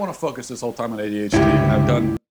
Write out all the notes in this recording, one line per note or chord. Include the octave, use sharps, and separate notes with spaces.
C#2 G2 D3 E4 G4